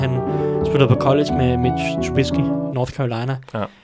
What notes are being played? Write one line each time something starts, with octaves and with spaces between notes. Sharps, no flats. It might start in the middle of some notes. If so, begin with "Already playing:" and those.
Already playing: F#2
G4
D3 F#3
A4
G4
F#2 A4
C#5
C#5
D3 F#3 D5
E5
E2 F#5
F#5
C#3 E3 F#5
E5
E2 F#4
D4
C#3 E3 C#4
D4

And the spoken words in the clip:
Han spillede på college med Mitch Trubisky, North Carolina, Ja.